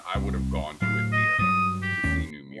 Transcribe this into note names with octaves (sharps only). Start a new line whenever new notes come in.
C2
A2 F#3 A3 F5
D#5
G2 F#3 D#6
G4
D#2 A3 C#4